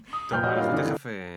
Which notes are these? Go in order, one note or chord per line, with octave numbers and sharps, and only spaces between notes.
D#6
F1 A#2 B4 G5 F6 G6
G3 F#4 C#5 D#5 F#5
G2 A#3 D#4 F4
D3 E3 A3 C4 D4 D#4